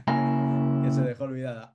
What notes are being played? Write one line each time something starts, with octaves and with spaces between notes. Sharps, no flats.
C#3 A#3 E4 G#5 A#5